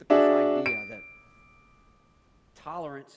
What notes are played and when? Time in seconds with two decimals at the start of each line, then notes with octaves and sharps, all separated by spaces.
0.10 D4 F#4 G#4 D5 E5
0.66 D7